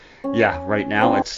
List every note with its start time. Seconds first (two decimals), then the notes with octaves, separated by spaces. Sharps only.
0.24 C#4
0.99 E3 C4 D4